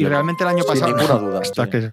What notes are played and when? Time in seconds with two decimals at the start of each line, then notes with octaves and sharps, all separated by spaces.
0.11 C6
0.47 C5
0.62 G#4
0.80 D5
1.07 F5
1.24 B4
1.37 B4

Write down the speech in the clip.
Y realmente el año pasado. Sin ninguna duda.